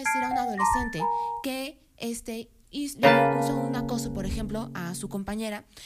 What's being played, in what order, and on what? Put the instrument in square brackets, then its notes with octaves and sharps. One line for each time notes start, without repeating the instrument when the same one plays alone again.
[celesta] A5 F6 G#6 C7 D7
F#5 G5
A5 A#5 C6 D6 A#6
A6
A#4 G#5 A#5 B5
[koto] C#3 A#3 B4 A5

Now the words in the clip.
decir a un adolescente que este y le dio, un acoso, por ejemplo, a su compañera,